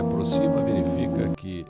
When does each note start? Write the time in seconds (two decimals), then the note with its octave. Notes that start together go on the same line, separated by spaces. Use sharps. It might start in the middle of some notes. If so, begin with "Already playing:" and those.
Already playing: F2 E3 A#3
0.32 C#4
0.72 F2
1.13 E3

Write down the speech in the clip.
aproxima, verifica que